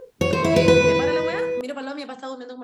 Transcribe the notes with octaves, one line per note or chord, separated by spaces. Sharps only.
C#5
C5
E4
B4
B4